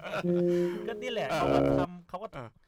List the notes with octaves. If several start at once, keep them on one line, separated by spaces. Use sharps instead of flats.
F3
G#3
C#2